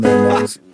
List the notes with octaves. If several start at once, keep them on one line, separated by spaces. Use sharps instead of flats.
B3 G#4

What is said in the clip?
their minds.